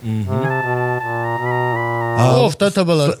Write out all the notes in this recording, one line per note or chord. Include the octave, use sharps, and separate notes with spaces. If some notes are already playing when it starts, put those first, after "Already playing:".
C3
G#5
A5
B2
A5
A#2 A5
A#5
B2
B5
A#5
A#2 B5
A#5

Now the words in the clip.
Mhm. Uf, toto bolo...